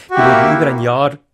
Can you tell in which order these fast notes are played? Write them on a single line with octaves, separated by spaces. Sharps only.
F#4 G4 E4 A#3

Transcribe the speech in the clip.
Die wurden über ein Jahr